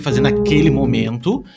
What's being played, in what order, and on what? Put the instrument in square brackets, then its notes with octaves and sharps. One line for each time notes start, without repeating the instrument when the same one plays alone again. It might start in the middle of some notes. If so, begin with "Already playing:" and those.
[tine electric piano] C2 C3 G3 G#3 G#4
C2 C3 G3 G4
F3 A#3 C#4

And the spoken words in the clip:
fazer naquele momento,